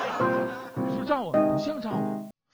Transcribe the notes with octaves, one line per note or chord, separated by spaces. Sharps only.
C2 A#2 F3 C4 C5
C2 A#2 F3 C4
C3 D#3 G#3 D#4 D#5
C3 D#3 G#3 D#4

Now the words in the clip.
你说诈我不像诈我？